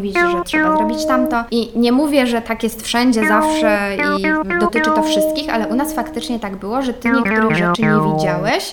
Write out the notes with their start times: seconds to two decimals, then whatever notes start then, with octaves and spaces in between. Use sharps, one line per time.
0.15 F4
0.53 D#4
3.22 D#4
3.99 D4
4.24 D#4
4.50 F4
4.76 D#4
7.05 A#3
7.25 G3
7.31 A3
7.50 D#3
7.57 F3
7.82 D#3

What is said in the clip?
widzi, że trzeba zrobić tamto. I nie mówię, że tak jest wszędzie, zawsze i dotyczy to wszystkich, ale u nas faktycznie tak było, że ty niektórych rzeczy nie widziałeś,